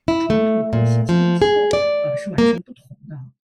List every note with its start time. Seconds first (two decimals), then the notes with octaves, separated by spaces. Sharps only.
0.08 E4
0.30 A3
0.73 A#2
1.09 F3
1.42 G#4
1.73 D5
2.38 A#3